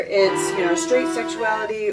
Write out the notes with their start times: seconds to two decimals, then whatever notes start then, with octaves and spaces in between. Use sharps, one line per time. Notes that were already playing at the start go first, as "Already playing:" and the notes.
0.18 D#3 F3 G4 A#4 B5
0.59 E4 B5
0.89 E4 F#4
1.35 C5 A#5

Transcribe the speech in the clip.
it's you know straight sexuality